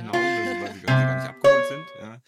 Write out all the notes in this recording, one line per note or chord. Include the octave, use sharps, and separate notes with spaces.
F4
C3
C#5